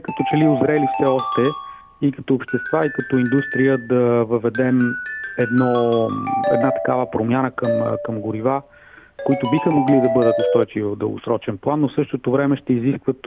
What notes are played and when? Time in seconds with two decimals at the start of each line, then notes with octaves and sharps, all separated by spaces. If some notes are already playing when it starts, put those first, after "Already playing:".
0.08 A5
0.19 G5
0.31 F#5
0.42 E5
0.77 G5
0.94 A5
1.06 C#6
1.19 D6
1.32 C#6
1.45 C#6
2.48 F#6
2.66 G6
2.82 A6
3.00 G6
3.13 F#6
3.26 A6
3.39 A6
3.52 A6
4.55 G6
4.80 F#6
5.06 A6
5.24 G6
5.41 F#6
5.58 E6
5.75 C#6
5.92 C#6
6.09 D6
6.27 G5
6.44 D5
6.61 E5
7.64 D5
9.19 C#5
9.32 F#5
9.45 B5
9.58 A5
9.71 G5
9.88 E5
10.04 E5
10.22 D5
10.39 B4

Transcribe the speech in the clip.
като че ли озрели все още и като общества, и като индустрия да въведем едно, една такава промяна към, към горива, които биха могли да бъдат устойчиви в дългосрочен план, но в същото време ще изискват